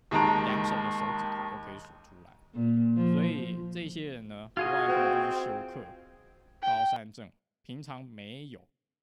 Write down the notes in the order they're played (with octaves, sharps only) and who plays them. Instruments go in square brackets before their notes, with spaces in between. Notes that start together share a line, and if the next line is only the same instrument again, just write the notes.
[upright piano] D#2 D#3 G#3 A5 A#5 D7
[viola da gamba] A#2
F3
[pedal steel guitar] F4 G#4 D#5 [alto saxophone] F#4
[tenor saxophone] C4
[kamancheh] G5